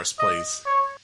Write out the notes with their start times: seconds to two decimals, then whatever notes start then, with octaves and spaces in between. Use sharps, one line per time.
0.19 D#5
0.66 C#5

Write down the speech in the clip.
us, please?